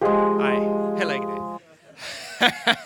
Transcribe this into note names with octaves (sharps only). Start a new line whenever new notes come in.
F3 G#3 G4 G#4 D#5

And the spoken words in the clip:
Nej, heller ikke i dag.